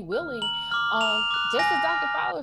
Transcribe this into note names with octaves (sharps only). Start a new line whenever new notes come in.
F6
A#5 F#7
D6 F6
A#5 F7
D6 F#6
G#5 A#6
D6 F6